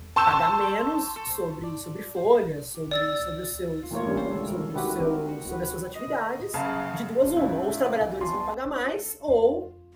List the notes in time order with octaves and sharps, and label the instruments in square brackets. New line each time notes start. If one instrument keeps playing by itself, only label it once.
[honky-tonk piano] A5 C6 C#6 E6 G6 E7
[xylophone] D5 E6 A6
[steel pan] E3 A3 A#3 F4 A#4 C#5
E3 G3 A#3 C#4 D4 F4
D3 G#3 A4
D#3 E4 F#4 G4 A4 B4
C4 D4 A#4
F#4 B4
[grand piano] D#5
F#1 F#2 C#3 F5 A5 A#5
[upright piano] C#2 E4 [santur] E5
[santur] D#4 D5
G#5
[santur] B4 G#5 A5 [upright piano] C6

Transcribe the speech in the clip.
pagar menos sobre, sobre folhas, sobre, sobre os seus sobre, os seus, sobre as suas atividades, de duas uma. Ou os trabalhadores vão pagar mais, ou